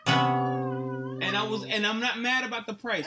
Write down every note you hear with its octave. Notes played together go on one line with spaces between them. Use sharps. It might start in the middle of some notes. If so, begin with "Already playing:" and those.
C3 B3 C#4 F#5 B5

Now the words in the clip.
And I was, and I'm not mad about the price.